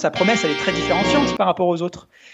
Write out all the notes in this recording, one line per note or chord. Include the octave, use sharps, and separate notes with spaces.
A#3 G4
A#1
B1 F3 D#4 C#5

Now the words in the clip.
Sa promesse, elle est très différenciante par rapport aux autres.